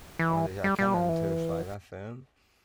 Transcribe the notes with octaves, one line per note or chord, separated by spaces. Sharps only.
E3
G3
G3
F3
E3